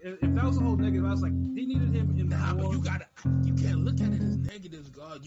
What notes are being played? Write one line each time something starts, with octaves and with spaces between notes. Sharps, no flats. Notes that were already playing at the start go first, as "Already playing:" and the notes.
F2 C3 C#4
C#4
C4
C4
F2 C#3
F2 C3
G#3
G#3